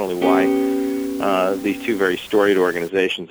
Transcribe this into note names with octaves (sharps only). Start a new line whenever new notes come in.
B3 C#4 G4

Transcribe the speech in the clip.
only why uh, these two very storied organizations